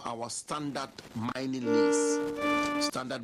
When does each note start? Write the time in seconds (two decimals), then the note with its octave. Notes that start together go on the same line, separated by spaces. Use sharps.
1.64 D4 A#4
2.38 D4 D5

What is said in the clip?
our standard mining lease. Standard